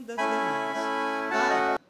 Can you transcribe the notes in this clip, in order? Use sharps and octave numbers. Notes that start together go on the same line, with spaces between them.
A3 C#4 E4 G#5 B5
A3 C#4 E4
A3 C#4 F#4 F#5 A5
D#5 F#5